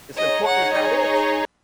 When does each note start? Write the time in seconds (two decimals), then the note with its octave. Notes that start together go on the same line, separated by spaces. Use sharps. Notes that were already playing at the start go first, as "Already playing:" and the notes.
0.17 D#4 G#4 C#5 D#5
0.46 F#5
0.74 D#5
1.01 D#5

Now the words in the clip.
As important as that is.